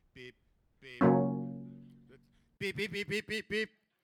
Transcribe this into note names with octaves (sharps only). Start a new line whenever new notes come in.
C#3 F#3 A#3 C#4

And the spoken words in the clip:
Beep, beep. beep, beep, beep, beep, beep, beep.